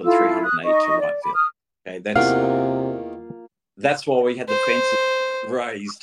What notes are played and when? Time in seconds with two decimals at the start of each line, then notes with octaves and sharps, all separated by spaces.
0.04 E4 F4 A4 E6
0.43 D#6 F#6
0.64 D#4 D#5 C#6
1.00 D5
1.22 B5 D6
1.34 D#6 F6
2.16 E2 C3 D#3 A#3 F4 F5 F#5
4.48 C5